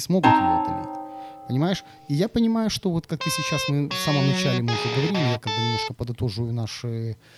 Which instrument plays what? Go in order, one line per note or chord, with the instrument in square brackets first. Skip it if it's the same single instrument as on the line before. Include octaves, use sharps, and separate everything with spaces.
[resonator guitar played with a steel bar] C4 D#4 C#5 G5 A5 A#5
[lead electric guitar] C5
F#3
B1 G#4
B2
A4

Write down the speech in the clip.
смогут ее одолеть. Понимаешь? И я понимаю, что вот как ты сейчас, мы в самом начале мы уже говорили, я как бы немножко подытоживаю наш э,